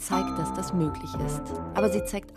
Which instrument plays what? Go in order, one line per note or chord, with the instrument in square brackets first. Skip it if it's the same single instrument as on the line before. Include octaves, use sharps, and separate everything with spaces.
[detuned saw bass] C2 [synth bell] C4 A5 E6
[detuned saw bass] D3
E2
[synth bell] C5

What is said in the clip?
zeigt, dass das möglich ist. Aber sie zeigt